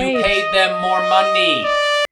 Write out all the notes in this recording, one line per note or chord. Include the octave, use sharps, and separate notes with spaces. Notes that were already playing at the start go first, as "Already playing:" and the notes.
D#5
D#5
D5